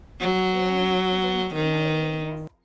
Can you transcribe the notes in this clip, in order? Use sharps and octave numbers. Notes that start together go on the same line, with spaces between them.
F#3
D#3